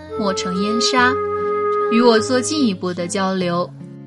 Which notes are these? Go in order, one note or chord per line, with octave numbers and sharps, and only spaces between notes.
A4
G#4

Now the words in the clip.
“莫城烟沙”，与我做进一步的交流。